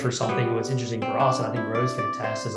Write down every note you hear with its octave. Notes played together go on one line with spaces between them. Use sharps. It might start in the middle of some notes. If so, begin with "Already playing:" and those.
C4
B2 G3 B3
C4
D4
E4
D5
D5
C5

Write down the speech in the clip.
for something. And what's interesting for us, and I think Rose can attest, is